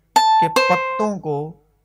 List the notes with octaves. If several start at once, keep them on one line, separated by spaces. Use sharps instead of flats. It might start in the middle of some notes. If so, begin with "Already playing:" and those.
A5
C5